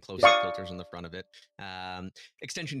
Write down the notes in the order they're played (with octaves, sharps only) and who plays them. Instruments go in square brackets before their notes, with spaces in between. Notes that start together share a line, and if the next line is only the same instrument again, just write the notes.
[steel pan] D5 F5 C#6 D#6